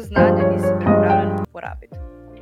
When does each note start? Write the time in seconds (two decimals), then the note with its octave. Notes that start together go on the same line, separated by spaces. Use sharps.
0.16 G2 F3 G#3 C5
0.40 C#5
0.63 C#5
0.86 G2 F3 G#3 D#5
1.10 G5